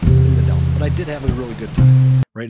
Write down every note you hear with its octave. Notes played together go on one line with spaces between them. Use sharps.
E2 C3
D3
C3